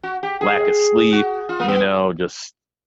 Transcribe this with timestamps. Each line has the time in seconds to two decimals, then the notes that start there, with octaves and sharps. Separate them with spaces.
0.03 F#4
0.23 G4
0.41 G#4
1.13 F#4
1.49 F4
1.60 A#3
1.68 B3